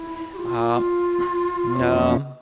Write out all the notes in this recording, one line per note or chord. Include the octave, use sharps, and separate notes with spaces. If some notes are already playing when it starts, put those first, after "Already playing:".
Already playing: E4
G4
F4
F2 E3 A#3 C#4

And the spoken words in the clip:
A, a,